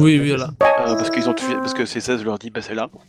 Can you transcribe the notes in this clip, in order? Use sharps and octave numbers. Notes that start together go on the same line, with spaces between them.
C#5 D#5 G#5 A5
E4
C4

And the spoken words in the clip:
Oui, oui, voilà. euh, parce qu'ils ont tué- parce que C16 leur dit bah c'est là.